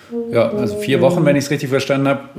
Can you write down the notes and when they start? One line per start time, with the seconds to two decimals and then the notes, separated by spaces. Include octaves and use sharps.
0.11 A#3
0.51 G#3
0.91 F3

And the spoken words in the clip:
Ja, also vier Wochen, wenn ich es richtig verstanden habe,